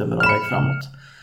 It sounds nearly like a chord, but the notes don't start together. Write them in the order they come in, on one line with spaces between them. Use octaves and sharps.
F6 E7 B5 C#7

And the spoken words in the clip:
en bra väg framåt.